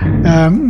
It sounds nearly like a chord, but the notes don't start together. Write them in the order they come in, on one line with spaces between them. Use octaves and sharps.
F#2 D#3 A2 D3